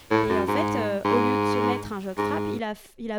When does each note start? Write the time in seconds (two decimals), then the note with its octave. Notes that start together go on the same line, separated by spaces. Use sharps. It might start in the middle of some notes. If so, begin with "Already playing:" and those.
0.11 A2
0.29 F#2
0.48 G#2
1.05 G#2
2.18 G#2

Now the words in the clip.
Et en fait, euh, au lieu de se mettre un jockstrap, il a, il a